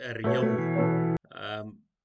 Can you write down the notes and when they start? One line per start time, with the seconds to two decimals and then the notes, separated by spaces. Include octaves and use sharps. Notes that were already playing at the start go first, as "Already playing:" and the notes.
0.24 B2 A3 B3 A4 C#5
0.42 A3
0.58 E3
0.76 B2 B3 A4 C#5